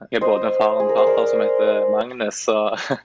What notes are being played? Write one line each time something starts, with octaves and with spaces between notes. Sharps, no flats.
C5 D#5
G#4
A#4
C5
A#4 D5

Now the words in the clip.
Jeg er både en far og en farfar som heter Magnus, så